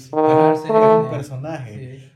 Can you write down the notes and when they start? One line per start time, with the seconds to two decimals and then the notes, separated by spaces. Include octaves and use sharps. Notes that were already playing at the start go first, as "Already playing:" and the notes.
0.13 D#3
0.69 A3